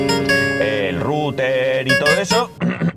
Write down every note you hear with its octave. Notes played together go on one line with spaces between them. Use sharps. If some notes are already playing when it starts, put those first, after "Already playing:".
Already playing: C#3 G3 C#4
A#4
C#5
C#5
C#5
C5
A#4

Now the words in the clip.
el router y todo eso,